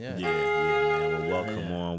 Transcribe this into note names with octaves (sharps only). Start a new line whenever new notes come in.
G#4 F5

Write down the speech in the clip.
Yeah. Yeah, yeah, man. Well, welcome on.